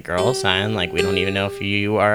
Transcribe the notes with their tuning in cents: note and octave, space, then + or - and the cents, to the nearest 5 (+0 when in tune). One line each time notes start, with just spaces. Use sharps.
G4 -35
G4 +25